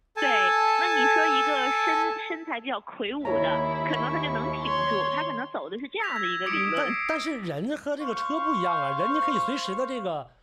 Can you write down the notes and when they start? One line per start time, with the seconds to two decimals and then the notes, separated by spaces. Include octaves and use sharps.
0.17 A4 G#5 A5
3.25 D#2 E4 C#5 A#5
3.88 C#6
4.62 C#5 C6
6.00 E6 A#6 B6 F7
6.16 G#6
6.46 D6 D#6 B6 C#7 D7
6.90 C7 C#7
8.01 C5 F5 C#6